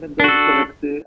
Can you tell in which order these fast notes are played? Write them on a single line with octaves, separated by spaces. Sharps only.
D4 F#4 A4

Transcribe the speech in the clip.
będą korekty,